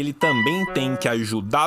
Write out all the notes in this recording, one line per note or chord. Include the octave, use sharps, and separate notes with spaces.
B5
F#3